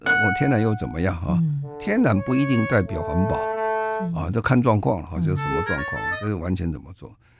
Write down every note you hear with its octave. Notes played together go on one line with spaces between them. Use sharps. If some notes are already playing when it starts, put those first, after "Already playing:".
F#5
D3
C#5
A3
A3
A4
G#4
A#4 G#6
C#5 A6
A4
D#5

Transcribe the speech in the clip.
我天然又怎么样啊？天然不一定代表环保，是啊，这看状况哈，这是什么状况啊？这是完全怎么做？